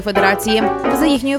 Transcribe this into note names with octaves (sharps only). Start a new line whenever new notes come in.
F4 G4 G#4 B4 E5 G5
G5
C#4 F#4 G4
A#3 B3 C#4 F4 A4 D#5
C#4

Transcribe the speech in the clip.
Федерації. За їхньою